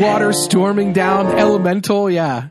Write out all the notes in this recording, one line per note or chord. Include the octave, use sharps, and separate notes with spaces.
D3 F3
D#3
D2 F3
E2 F#3 G#4 G5 A#5
F2 A#2 D#3 D#4 A4 C#5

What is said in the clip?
water storming down. Elemental, yeah.